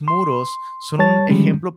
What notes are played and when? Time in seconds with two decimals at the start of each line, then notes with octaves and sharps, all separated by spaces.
0.08 C6
0.99 G3 C#5 A5 A6
1.29 D3 D#3 F3 G3 G#3 C#4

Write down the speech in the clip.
muros son un ejemplo